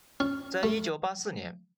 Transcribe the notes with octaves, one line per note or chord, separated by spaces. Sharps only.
C#4
A3